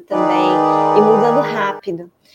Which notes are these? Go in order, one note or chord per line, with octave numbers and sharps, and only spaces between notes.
D#3 G#3 D#4 G#4 B4 D5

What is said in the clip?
também e mudando rápido.